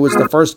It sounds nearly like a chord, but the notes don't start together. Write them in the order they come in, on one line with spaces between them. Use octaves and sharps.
F4 G#4 G#3 B3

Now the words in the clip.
was the first